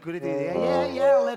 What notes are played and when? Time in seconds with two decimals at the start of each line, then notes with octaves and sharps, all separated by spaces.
0.21 C#3
0.51 F2
0.97 C#5